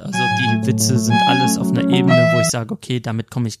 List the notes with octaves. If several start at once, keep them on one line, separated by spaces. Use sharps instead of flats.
F#3 G#5
A2
A3
A2
A2
A3
F#3 G#5
C#4
A3
F#3
C#4
F#3
E3 E5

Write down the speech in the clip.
Also die Witze sind alles auf einer Ebene, wo ich sage, okay, damit komme ich